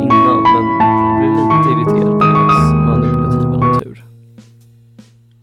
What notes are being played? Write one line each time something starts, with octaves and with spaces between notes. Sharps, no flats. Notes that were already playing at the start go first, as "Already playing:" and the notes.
Already playing: A2 C#4
E4 C#6
E4 B5
A2 A5
E4
D#3 C#6
G#3
D#3 D#6
C#6
D#6
D#2
B2
B2
B2 C#6